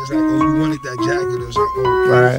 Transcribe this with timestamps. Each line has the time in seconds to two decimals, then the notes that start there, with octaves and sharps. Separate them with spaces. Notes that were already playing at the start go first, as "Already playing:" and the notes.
Already playing: C6
0.11 D#4
0.41 C#6
0.98 E4 C6
1.07 F4
1.17 F#4
1.56 G#4 C6
1.75 G4
1.85 F#4 B5
2.14 F#5